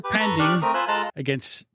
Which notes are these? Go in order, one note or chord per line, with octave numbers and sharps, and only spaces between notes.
G4 B4
A4 B4 A#5 B5 C#6
D4 G4 D5 C#6 F6 F#6
A3 C4 A#4 D#6
F4 C5 G#5 B5 E6 F#6
G#3 F4 A4 A5 A#5 F#6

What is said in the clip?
pending against